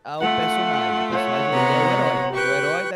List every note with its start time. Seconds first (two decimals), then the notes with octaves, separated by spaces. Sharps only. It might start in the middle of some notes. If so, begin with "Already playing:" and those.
0.21 A3 F4 F#5
1.12 C#5 F#5
1.51 C3 B3 A#5
2.33 G4 B4 G5 C#6 F#6